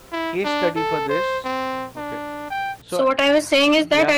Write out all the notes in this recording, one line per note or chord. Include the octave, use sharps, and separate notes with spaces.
E4
D4
A4
C5
C4
D4
G5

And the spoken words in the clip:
case study for this, okay. So, what I was saying is that Yeah.